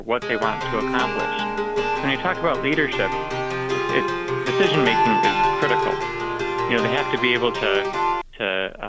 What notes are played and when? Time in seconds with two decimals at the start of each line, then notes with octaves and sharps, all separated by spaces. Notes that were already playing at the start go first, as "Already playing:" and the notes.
0.22 G#3
0.42 D3
0.61 C3 C4
0.81 G3
0.99 G#3 A#3 D4
1.19 G#3
1.39 G#3
1.57 G#3
1.76 G#3 A#3 D4
1.95 A#2 C4 D#4
2.15 G#3
2.35 G#3
2.54 C3
2.73 F3
2.92 C3 D4 F4
3.12 D#3
3.30 C3 D#4 G4
3.50 F3
3.69 G3 F4 G#4
3.89 G3
4.08 F3
4.28 C3
4.46 G3 D#4 G4
4.63 G3 G#4
4.74 G4
4.86 D3 D4 F4
5.05 D3
5.23 G3 D4 F4
5.43 G3
5.62 D3
5.69 A#4
5.79 D3 G#4
5.91 G4
6.00 A#2 D4 F4
6.20 G#3
6.39 G3 D4 F4
6.58 A#2
6.78 C3 C4 D#4
6.97 G3 D4 F4
7.17 A#2 D4 F4
7.36 G3
7.55 G3 D#4 G4
7.75 G3
7.85 G4
7.93 D3 D4 F4